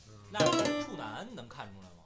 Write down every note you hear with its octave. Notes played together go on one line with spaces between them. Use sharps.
D#3
F4
E4
G#3
D4